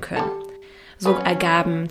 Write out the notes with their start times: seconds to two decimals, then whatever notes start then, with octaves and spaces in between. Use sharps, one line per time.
0.16 G3 A4
1.06 F#3 B3 C#4 B4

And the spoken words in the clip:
können. So ergaben